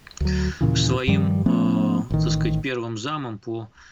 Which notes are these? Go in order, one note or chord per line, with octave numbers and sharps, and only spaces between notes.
D2 F#3
D#2 A#2 C#3 E3
G2 D#3 F3 G3
F3 A3 B3 C#4
A1 D#3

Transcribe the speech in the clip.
своим, э, так сказать, первым замом по